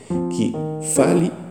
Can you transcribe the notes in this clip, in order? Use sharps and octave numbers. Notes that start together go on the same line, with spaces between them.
F3 C4
D#3
A#3 C#4 F4 A4